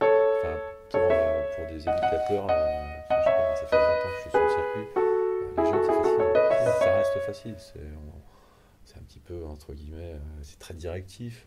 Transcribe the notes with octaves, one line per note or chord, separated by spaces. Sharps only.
A4 C#5
A4 C#5
C#5 E5
D#5 F#5
D#5 F#5
D#5 F#5
D#5 F#5
C#5 E5
B4 D#5
G#4 B4
F#4 A4
E4 G#4
F#4 A4
E4 G#4
F#4 A4
A4 C#5
B4 D#5
C#5 E5
B4 D#5
C#5 E5